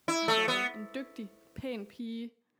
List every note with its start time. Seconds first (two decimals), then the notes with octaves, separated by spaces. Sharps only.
0.08 E4
0.28 A3
0.48 B3